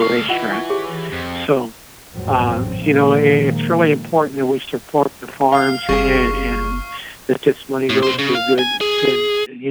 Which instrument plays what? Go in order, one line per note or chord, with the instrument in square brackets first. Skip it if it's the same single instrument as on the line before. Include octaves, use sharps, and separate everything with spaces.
[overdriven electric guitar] A2 F5 [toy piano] C#6
[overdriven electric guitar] E3 [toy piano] F4 D#5 F#5
[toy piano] G#5 C#6
G4 G#4 C#5
[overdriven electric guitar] F2
[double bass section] A1 F2 G#2 F#3 C4
A#2 D#3 F3 G#3 A#3
[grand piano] F5 [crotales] F6 C7
[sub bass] F#1 [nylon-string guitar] G3 G#4 [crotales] C#6
[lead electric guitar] A2
B2 C5
C#3
F5
G#5
G#4